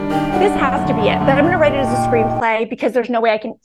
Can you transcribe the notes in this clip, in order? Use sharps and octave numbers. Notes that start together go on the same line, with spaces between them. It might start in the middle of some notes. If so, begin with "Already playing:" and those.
Already playing: D#3 G3 D4
D#3 G5
G3 D4 F#5
F#2
D3 A3
F#2
D3 A3
A#2 F#5
A3 D#4 G4 G5
G5
A#2
A3 D#4 G4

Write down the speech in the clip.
this has to be it. That I'm going to write it as a screenplay because there's no way I can